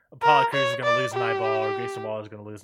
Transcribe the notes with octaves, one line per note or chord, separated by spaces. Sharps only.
A#4
C#5
D5
G4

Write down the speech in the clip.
Apollo Crews is going to lose an eyeball, or Grayson Waller is going to lose